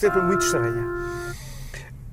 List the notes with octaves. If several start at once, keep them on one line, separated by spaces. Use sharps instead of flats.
F4 G4 E5